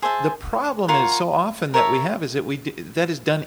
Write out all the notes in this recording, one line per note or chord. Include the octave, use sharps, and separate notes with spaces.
G#4 C5 E5 A5
F4 A#4 C#5 F#5
A#4 C#5 E5 A5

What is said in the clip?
the problem is so often that we have is that we d- that is done